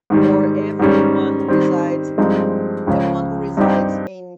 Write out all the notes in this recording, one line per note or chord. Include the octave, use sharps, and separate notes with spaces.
G#2 D#3 G3
G#2 D#3 G3 C#4
D#3 G3 C4
G2 F3 G#3 C4 D#4
C#2 C#3 F3
G2 G3 C4 D#4 G4